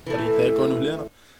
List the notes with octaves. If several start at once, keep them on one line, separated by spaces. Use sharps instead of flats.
E3 A3